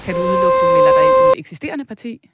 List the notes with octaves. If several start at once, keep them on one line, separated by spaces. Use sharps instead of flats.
C5